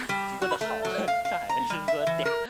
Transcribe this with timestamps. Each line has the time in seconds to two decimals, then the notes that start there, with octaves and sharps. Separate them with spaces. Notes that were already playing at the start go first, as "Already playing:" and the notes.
0.09 G3
0.42 F#4
0.61 A3
0.85 F#3
1.08 F5
1.25 F5
1.49 A#5
1.70 G3
1.88 E5
2.07 E3
2.25 A#4